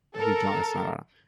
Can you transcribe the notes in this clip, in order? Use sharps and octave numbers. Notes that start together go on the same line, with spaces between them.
A4 A#4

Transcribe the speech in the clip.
هیچ جا نبرم.